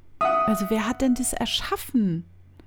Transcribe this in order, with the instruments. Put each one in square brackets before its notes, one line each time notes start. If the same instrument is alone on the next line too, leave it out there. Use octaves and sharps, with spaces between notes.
[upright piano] E5 F#5 [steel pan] D#6